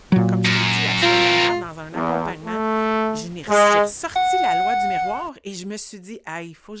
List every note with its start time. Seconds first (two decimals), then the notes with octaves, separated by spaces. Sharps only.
0.12 A#2 F#3
0.45 F#2
1.02 C4 F4 A#4
1.94 E2
2.44 A3
3.48 G#3
4.16 F#5